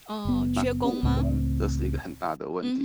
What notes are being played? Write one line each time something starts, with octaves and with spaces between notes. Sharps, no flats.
F#1 B3
C#2 A2 C4